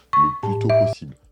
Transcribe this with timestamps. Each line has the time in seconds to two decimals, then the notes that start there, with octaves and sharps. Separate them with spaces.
0.13 C#6
0.43 A2
0.70 E5